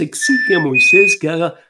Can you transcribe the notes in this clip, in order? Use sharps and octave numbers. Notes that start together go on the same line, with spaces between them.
A6
D#7